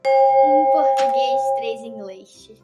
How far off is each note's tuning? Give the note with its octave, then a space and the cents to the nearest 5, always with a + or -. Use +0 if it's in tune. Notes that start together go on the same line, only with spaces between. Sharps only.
C5 +45 G5 +45